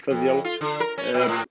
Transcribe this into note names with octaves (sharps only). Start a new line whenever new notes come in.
F2
F4
D3
A#4
C#4
A#2
A2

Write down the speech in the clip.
fazê-lo. Eh, porque